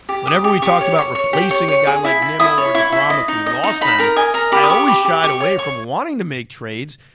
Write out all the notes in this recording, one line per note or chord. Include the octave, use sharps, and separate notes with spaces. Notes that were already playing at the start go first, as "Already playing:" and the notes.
G4
G4 D#6
G4
G4 C#6
C#5
C#5
C#5
G4
C#5
C#5
G#4
E4
E4
E4 D#6
C#5
E4 C#6
E4
D#5
D#4
D#5
D#4
D#4 B5
A#4 A#5
D#5 G#5
A#4 A#5
G4 B5
D#6
G4 C#6
G4 B5
G4
G4 C#6
C#5
C#5 C#6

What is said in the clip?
Whenever we talked about replacing a guy like Nimmo or DeGrom if we lost them, I always shied away from wanting to make trades